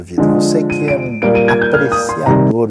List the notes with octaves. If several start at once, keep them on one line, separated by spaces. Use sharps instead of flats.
D3 F3 G#3
D#7
D7
A#2 G3 A#3 D7
D#7
G#6
G6
F6
D#6
C6
C3 D#3 G3 A#5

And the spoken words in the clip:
vida, você que é um apreciador